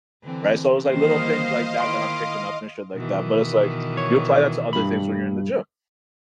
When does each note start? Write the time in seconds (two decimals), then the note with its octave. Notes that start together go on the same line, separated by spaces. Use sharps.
0.23 D3 E3 C4
0.90 D#3 E3 G3 A#3 C5 D#5 F5
1.80 D#3 E4 C6 D7
2.93 B2 D#3 E3
3.97 C#5
4.73 G2 B5